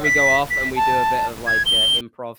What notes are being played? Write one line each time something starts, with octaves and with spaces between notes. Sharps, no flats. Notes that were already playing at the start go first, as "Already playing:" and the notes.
B6
B6
A5
G#6
G7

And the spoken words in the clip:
we go off and we do a bit of like uh, improv